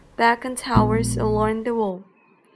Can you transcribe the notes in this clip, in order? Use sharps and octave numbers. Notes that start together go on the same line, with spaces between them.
A#1 A#2 G#3 B3